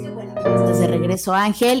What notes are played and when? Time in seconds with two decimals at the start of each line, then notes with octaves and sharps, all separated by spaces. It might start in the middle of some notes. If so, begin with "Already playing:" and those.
Already playing: B2 G#3
0.37 D#5
0.45 A#2 F#3 A#3 D5